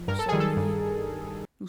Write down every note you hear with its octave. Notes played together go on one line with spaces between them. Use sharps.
G2 A#4
A4
D#3 G3 G#4
A4
G2